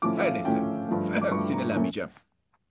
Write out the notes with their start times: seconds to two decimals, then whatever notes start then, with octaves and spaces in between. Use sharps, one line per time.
0.02 A2 F3 A3 C#4 D6
0.18 E5
0.24 F5
0.45 A2 F3 A3 C#4 G5
0.88 G2 F3 A3
1.21 D6
1.32 G2 F3 A3 C#6
1.53 A#5
1.76 A#2 A3 C#4